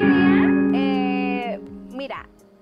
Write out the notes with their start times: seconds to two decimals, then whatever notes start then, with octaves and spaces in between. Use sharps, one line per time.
0.01 G3 C#4 F#4 G#4